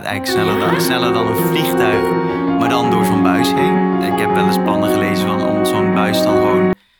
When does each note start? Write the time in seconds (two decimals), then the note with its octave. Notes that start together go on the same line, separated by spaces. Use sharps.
0.10 C4
0.28 F#4
0.46 A#4
0.65 F3
0.83 C4
1.02 F#4
1.19 A#4
1.38 F3
1.56 C4
1.73 F#4
1.93 A#4
2.10 F3
2.29 C#4
2.47 F4
2.65 G#4
2.84 F#3
3.01 C#4
3.20 F4
3.39 G#4
3.56 F#3
3.74 C#4
3.92 F4
4.11 G#4
4.30 F#3
4.48 C4
4.65 D#4
4.84 F#4
5.01 F#3
5.20 C4
5.39 D#4
5.56 F#4
5.74 F#3
5.93 C4
6.11 D#4
6.29 F#4
6.48 F#3